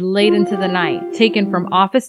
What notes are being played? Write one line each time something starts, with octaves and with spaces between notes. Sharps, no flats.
F4
G4
F4
E4
G3